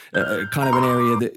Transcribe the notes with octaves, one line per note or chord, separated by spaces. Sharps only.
G6
F6
A#5
C6
D6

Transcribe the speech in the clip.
uh, uh kind of an area that